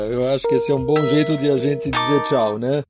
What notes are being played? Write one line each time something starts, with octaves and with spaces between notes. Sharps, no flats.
A#4
E5
D#4 A5 D6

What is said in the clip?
Eu acho que esse é um bom jeito de a gente dizer tchau, né?